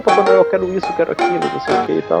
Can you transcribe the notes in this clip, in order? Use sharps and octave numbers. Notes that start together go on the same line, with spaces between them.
F#3 C#4 G5
A#4
G#5
F4 G5
C4
F#3 A3 A#3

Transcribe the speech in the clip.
oh, Papai Noel, eu quero isso, eu quero aquilo, não sei o que e tal.